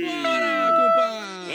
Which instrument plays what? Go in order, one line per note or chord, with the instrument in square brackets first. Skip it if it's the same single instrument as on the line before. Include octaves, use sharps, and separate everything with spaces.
[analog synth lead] E5